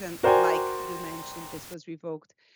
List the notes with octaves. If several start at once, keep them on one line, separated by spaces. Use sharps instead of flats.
F#4 A#4 C5 D5 G5 G#5